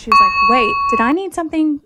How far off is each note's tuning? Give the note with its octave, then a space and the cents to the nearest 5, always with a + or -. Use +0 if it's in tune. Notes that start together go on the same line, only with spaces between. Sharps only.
C#6 +10